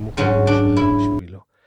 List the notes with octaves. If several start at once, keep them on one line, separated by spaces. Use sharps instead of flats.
G#2 F#3 C#4
D4
E4